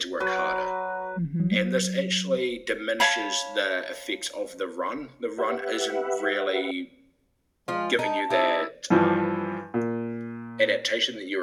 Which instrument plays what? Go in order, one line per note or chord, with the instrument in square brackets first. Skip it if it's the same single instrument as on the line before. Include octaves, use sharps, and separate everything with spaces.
[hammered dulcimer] F#3 F#4 B4
[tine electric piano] F#3
[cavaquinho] C#5 F5 A5 B5
[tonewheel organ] G4 B4 E5 F#5
[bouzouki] F3 F4 [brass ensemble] G#3
[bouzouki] D#4 [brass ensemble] A5
[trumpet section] D#4 E4 E5 [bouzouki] G4
[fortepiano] G2 E3 F3
A#2